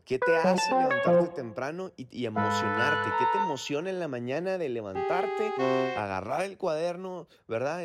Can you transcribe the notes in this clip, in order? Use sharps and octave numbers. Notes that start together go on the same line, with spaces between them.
B4
F#3
A5
C4
C#5
F3
G#2 G#3 A4 B4 F5 B5
F#6
A#5
G4 G#4
C3 F#4 C5